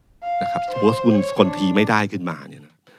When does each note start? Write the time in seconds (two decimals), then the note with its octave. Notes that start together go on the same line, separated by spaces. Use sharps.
0.23 F5
0.70 C5
1.12 C#5
1.45 D4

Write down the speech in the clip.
นะครับสมมติว่าคุณสกลทีไม่ได้ขึ้นมาเนี่ยนะ